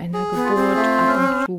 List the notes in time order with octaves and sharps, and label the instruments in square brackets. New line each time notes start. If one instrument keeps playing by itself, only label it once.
[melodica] G#4
[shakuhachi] B3
[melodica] F4
[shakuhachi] C4
[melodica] A3
C#4